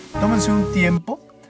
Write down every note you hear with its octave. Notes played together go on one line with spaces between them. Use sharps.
C#2 G#2 D#4 G#4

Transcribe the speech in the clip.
tómense un tiempo